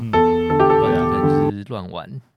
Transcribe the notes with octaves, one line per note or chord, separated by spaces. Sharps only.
E2 A4
D3 A4
G4
A4
E2
D3